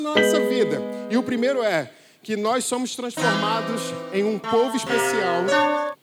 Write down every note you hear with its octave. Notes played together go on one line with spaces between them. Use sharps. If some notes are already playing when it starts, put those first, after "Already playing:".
G#3 B3 G6 B6 F#7
E3 C4 D#4
A3
C3 A#3
D4 C#5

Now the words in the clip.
na nossa vida. E o primeiro é que nós somos transformados em um povo especial